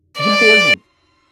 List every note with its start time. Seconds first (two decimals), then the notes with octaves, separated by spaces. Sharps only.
0.21 D5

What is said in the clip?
de uhum. peso.